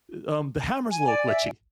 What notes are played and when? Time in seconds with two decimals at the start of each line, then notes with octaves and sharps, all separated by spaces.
0.90 G#5
1.06 D5
1.27 E5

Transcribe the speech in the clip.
um, the hammer's a little glitchy.